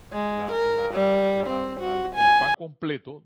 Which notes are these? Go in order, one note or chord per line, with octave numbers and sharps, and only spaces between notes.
G#3
A#4
G3
C4
F#4
G#5